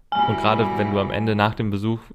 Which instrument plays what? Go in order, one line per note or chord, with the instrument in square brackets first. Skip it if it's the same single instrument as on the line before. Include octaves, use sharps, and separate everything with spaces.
[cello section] B2 G3 E4 [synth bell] G#5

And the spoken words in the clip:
Und gerade wenn du am Ende nach dem Besuch,